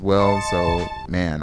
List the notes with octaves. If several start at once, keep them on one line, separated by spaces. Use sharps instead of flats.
D#5 A5 C6 C#7